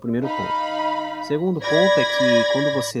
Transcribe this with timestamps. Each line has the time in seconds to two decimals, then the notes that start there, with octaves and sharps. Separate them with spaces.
0.23 D#4 F5 B5
1.61 D5 B5 G#6 A#6